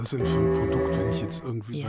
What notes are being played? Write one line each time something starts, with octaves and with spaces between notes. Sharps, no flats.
D#2 E3 C#4 G4